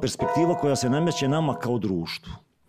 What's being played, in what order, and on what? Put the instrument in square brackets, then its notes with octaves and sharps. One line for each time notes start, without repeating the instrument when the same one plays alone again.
[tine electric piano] G#4 E5 F5 [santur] B4 A#5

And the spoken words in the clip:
perspektiva koja se nameće nama kao društvu.